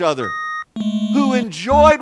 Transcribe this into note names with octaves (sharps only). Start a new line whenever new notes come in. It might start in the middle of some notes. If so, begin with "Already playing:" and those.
D#6 A#6
G#3 A3
D#2 A3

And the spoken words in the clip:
other, who enjoyed